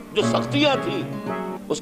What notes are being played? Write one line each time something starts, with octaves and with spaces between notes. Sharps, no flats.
A#2 C#4 G#4 C#5 E5
A#2
B2
C#3
E3 C#4 G#4 C#5 E5
C#3
C#3
G#3
F#3 C#4 G#4 C#5 E5